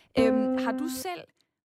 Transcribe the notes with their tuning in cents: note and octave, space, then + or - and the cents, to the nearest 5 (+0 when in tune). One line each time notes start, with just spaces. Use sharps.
C4 -20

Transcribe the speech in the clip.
øh, har du selv